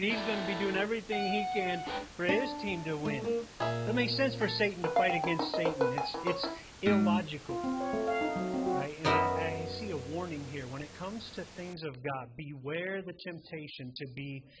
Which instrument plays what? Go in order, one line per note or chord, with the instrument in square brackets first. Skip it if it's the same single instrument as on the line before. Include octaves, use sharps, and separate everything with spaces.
[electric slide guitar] A3 E4 D5
F#5
D4 G#4 B4 G5
[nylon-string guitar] D4
A3
A#3
[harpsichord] A#2 [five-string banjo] G#4 E5
[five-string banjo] A4
[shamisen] B4
F5
G5
E4
D#4
D#5
C5
B4
G#5
E3
C#5
E4
[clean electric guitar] G#2
[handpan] F4
C4
C#5
A3
F5
D#4
F#3
C4
F#4
[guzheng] F#2 B3 D#4 A#4 E5